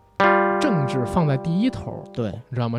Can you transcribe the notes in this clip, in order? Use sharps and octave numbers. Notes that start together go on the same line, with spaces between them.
G3 F4